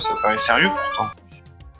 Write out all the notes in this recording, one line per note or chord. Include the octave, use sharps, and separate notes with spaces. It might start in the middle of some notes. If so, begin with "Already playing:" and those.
A4
E6
C#5
A#4
D4
C#5
D6